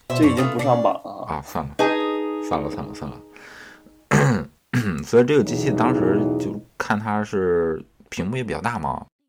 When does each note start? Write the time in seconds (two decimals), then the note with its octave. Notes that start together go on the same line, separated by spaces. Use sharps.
0.10 B2 C5 E5
0.22 F#2 C4 D4 C#5
0.37 A3 B3 C#4 F4
0.59 B2 D4
0.72 C#4
1.79 D#4 G#4 B4 A5
5.42 B1 E2 C#3 E3 C#4 D#4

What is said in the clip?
这已经不上榜了啊。啊，算了，算了，算了，算了。所以这个机器当时就看它是屏幕也比较大嘛，